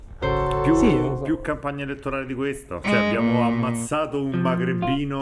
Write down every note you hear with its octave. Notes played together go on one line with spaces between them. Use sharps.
G#1 C#3 F#3 F#4 A4 C5
G#3
A#2
F3
F4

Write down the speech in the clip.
Più, Sì, so. più campagna elettorale di questo? Cioè, abbiamo ammazzato un magrebino.